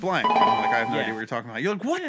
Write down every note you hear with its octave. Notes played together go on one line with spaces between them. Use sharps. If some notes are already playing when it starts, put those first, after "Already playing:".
B5
G#5
G5
B5
G5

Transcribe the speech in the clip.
blank," and I'm like, "I have no Yeah. idea what you're talking about." You're like, "What Yeah.